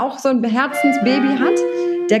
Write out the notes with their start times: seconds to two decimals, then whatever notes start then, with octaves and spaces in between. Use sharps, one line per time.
0.69 D5 F5
1.06 G#3 G4
1.39 F4 B4
1.69 F4